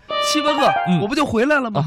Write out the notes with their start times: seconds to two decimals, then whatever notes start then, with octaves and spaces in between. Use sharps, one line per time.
0.11 D5 D#5
0.48 A#5
0.58 G#5
0.67 G5
0.76 F5